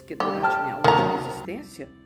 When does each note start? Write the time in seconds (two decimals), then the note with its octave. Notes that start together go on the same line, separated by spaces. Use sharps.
0.20 G3 G4
0.42 G5 A5 F6
0.84 D#2 D#3 A#5
0.98 F#3